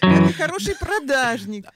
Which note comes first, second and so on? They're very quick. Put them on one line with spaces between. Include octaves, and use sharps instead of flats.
F#3 F#2 E3